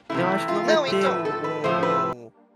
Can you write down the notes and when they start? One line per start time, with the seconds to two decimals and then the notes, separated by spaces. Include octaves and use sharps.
0.10 C3 E3 A3 E4
0.48 F4
0.87 A2 F3 A3
1.06 B4
1.25 A4
1.44 B4
1.64 A2 F3 A3 C5
1.83 B4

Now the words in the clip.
Eu acho que não vai Não, ter então- um, um,